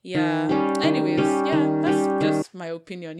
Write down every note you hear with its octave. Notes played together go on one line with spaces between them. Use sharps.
D#3
G3 C#4 G4
D#3
G3 C#4 G4
D#3
G3 C#4 G4
D#3